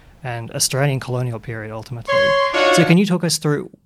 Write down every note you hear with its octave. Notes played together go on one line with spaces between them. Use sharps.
C#5 C6
D4 D#4 F4 F#4 C#5